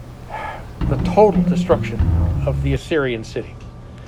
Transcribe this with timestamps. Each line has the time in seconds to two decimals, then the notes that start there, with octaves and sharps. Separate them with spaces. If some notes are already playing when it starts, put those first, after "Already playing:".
0.81 B1 D3
0.99 F3 G#3
1.34 F3 F#3
1.71 A#2 G#3
1.99 G#1 E2
2.30 C#2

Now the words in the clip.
the total destruction of the Assyrian city.